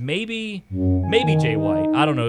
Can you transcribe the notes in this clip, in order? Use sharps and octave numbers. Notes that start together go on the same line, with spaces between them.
F#2
G#5
D#3
D#4